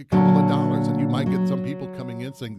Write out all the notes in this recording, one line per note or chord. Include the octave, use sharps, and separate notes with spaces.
A#2 D3 F#3
F#3